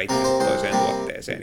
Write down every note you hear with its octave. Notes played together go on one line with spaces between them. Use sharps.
C3 G3 A#3 A#4
C5
C2 C5
C3 G3 A#3